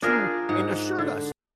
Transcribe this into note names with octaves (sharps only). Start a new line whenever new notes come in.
D4 F4 G#4 A#4
G#2 F#5
D3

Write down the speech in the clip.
to and assured us